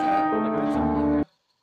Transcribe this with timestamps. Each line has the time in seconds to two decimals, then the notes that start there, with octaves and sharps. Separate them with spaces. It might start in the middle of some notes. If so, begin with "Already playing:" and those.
Already playing: D#4 G5
0.11 D#4
0.32 A3
0.53 D3
0.74 D#2
0.96 D3